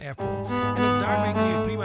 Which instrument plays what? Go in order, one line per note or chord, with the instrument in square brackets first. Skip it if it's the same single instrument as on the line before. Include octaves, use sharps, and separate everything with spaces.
[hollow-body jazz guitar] G#2 [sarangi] G3
[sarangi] B3
[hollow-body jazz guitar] G#2
[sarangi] B3
[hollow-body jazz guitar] G2 [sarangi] G#3
[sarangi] A3
[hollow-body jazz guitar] G#2